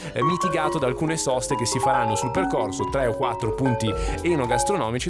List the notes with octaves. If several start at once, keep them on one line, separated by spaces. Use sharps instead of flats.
F4 C#6
C6
C#6
C#5
F4 C6
G#4
D#4
C5
D#4 B5
G4 A#5
G#5
C#5 A5
A5
A#4
A#5
C#4
F#4
F#4 B5
C#5
F#4 A#5
A4
C#5 A5
A#4
D4
F4
A5
C#5 G#5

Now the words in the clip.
eh, mitigato da alcune soste che si faranno sul percorso, tre o quattro punti enogastronomici